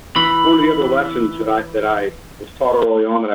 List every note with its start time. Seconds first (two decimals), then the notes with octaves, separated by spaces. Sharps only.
0.16 E3 B5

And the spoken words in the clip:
one of the other lessons that I that I was taught early on that I